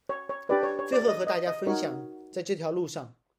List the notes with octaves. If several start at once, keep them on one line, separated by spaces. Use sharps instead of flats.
C#5
C#5
D4 G4 B4 D5
C#5
C#5
D5
D#5
D#5
D#5
D#4 F#4 A#4 C#5